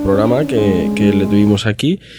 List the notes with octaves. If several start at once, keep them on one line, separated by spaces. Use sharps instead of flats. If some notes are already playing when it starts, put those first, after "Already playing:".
Already playing: D4
C#4
C#4
G#3
G#3
G#3
G#3